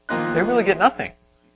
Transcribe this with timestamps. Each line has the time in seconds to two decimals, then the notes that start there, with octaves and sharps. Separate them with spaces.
0.09 D#3 F3 A#3 D#4 C6 F#6